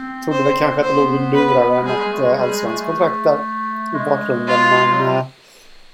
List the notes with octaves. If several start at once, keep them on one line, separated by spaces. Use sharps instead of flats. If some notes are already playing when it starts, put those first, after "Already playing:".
Already playing: C4
C5
A#3
B3 C5
B4
G#3
G3 G#4
G#3
A3
G#3
G3 G#4
G#3
A3
A3
G#3
F4
F#3
G3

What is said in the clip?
trodde väl kanske att det låg och lurade något allsvenskt kontrakt där i bakgrunden, men